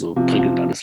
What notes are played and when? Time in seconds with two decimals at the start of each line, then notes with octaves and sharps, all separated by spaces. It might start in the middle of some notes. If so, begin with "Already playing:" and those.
0.16 C3 F3
0.39 F3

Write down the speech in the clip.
so prickelnd alles